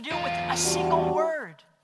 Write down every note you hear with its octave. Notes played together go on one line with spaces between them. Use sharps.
E2 F4
G3 D4 F#4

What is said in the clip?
do it with a single word.